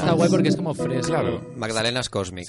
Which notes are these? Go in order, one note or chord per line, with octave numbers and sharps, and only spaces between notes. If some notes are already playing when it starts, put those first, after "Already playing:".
C3 D#3 F#3 G3 D4 E4
E3 B3 F4 B4 D#5